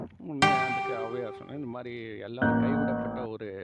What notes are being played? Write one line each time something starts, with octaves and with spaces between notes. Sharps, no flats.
G4
A1 A#3 F#6 G6